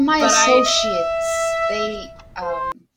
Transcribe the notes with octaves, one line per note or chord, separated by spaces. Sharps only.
D#5
E5
C5